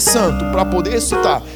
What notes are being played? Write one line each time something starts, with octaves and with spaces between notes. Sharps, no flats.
G3 G#4 A#4 D#5
C2 D4 F5 D#6
F#4 G#4 A#4 C5 C6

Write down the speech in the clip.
santo para poder ressuscitar